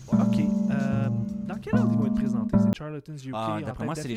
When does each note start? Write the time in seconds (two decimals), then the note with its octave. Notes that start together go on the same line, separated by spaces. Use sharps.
0.12 A#2 G3 A3
0.93 A#2
1.73 A#2 G#3 A#3
2.53 A2 G3 A3